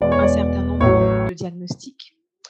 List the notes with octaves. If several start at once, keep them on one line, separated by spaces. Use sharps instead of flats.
E1 E2 B2 G#3 D5
C#5
D5
A1 A2 F#3 C#5